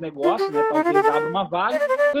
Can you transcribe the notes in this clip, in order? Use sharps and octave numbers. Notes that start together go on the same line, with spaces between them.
F4
G4
A4
D#4
F4
G4
A4
A#4
D#5
D5
C5
D5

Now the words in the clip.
negócios, né, talvez abra uma vaga. Então